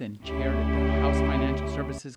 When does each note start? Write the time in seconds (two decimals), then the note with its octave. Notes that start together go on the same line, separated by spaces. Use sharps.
0.23 D2 C#4 E4 G4